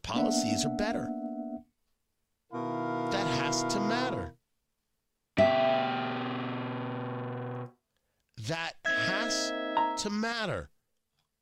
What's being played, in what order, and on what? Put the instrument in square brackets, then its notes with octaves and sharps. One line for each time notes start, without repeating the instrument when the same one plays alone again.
[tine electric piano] A#3 B3 D4 E5 F#5
[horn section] B2 D#3 E4 A#4 F5 B5
[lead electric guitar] B2 G4 [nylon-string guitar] E5
[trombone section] A#3 C4 D#4 [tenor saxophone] E5 [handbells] G#6
[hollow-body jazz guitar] A#5